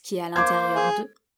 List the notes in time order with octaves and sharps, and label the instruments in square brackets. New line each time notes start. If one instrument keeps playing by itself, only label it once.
[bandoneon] A#3 C5 [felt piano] D6 G#6
[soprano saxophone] G#4